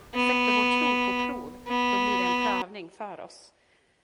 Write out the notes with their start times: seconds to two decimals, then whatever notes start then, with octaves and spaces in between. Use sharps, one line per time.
0.14 B3
1.68 B3